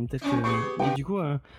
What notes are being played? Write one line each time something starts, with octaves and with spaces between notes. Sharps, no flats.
C4 C#4 D#4
B3 G4 G#4 C#6
C#3 G3 B4 G5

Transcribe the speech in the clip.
Peut-être que, mais du coup, euh,